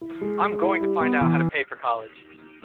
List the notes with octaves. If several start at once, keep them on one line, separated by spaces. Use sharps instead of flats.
E4
G#3
G#3
E4
G3
B3
E3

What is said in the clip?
I'm going to find out how to pay for college.